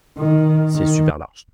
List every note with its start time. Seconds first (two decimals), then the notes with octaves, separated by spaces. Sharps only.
0.17 D#3
0.75 D#3